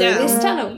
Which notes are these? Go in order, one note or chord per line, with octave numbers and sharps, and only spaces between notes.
A#3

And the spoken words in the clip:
down. this tunnel.